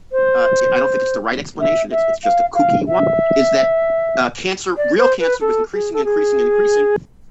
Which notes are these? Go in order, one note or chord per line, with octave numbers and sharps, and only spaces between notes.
C5
E5
E5
F5
F5
E5
D5
C5
B4
A4
G#4
A4
G#4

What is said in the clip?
Uh, I don't think it's the right explanation. It's, it's just a kooky one. Is that uh, cancer, real cancer, was increasing, increasing, and increasing,